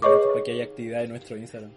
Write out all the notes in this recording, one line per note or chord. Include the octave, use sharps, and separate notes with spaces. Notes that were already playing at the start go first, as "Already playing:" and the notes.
G#4 B4 C#5 D#5 C#6 D6